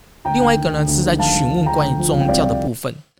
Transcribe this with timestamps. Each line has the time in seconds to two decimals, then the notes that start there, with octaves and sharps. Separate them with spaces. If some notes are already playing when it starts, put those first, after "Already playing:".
0.25 D2 G5 A#5
0.40 D2
0.56 D#3
0.72 D2
0.88 D2
1.04 D#3
1.19 A#1 F5 A5
1.35 A#1
1.50 F3
1.66 D2 G5 A#5
1.82 D2
1.98 F3
2.13 C2 F5
2.20 G5
2.28 C2 D5 F5
2.45 F3